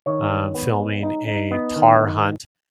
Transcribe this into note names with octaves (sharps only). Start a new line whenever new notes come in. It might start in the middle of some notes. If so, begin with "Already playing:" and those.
D#3 C#5
G#3
B3
G#3
D#4
D#4
B3 D#5
D#3
D#3